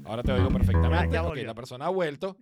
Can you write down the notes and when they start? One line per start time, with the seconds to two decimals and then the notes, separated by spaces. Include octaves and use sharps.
0.25 G2
0.37 F#2
0.50 F#2
0.61 F#2
0.73 E2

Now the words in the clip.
Ahora te oigo perfectamente. Ya, ya ok, la persona ha vuelto.